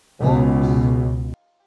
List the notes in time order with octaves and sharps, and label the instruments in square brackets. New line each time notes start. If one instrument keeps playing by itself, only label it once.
[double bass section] C#2 B2